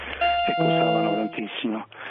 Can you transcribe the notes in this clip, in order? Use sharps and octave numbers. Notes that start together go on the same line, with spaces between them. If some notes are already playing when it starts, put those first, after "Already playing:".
F5
E3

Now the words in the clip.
e costavano tantissimo.